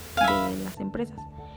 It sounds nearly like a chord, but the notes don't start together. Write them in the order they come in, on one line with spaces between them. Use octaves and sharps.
F5 G#5 E5 B5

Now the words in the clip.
de las empresas.